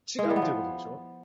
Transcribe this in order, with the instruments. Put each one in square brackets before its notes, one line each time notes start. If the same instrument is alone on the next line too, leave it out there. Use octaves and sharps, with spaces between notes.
[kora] G#3
E3
G3
B3
F3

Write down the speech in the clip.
違うということでしょ？